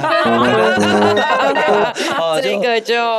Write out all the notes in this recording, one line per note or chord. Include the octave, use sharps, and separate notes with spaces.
D#5
A#2
B2
A3
G#2
G#2
G#3
A#6
C5
C#4
A#5
G#3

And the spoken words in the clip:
哦”可能哦，这个就